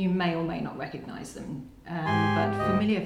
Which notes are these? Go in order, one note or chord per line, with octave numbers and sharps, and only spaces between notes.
G#2 G4 G#5 C6
D2 D#5